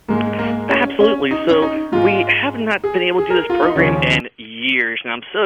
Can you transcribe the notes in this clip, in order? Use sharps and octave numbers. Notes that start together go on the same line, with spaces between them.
G#2 G#3 A#3
A#3
C#4
C#4
D#4
C#4
D#4
G#2 G#3 F4
G#4
G#4
A#4
F4
D#4
D#2 C#3 F3 C#4